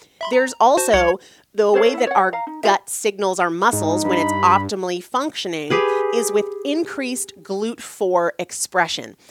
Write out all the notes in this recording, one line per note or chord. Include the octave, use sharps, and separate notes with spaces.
E5 B5 C6
A#5
F#4 C5 A5
C2 C#5
A4 C5 C#5 F5
E4 F#5
C#5 F#5
F5 A#5
D#4
F4 G4 G#4 E5
G#2 D#4
G2 B5
G4 G#4 B4